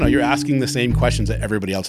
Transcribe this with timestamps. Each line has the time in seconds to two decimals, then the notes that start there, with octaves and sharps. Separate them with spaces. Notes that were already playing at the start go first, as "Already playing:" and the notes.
0.02 C#3 D4
0.90 A1 D#3